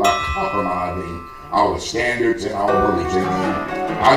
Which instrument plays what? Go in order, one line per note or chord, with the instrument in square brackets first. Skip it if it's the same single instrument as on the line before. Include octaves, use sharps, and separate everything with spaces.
[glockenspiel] C6 D6 E6 B6 D#7 E7
[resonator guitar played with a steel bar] C3 F#4 G4 B4 F#5
F#4
A#2 D#3 F3 G3
G#3 C4 D4 E4
F#4 C#5 F#5
F2 A2 F3 A3 C4